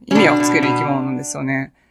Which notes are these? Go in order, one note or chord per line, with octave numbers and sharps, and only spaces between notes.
C#4
B2 D4
B2
B2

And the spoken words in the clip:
意味をつける生き物なんですよね。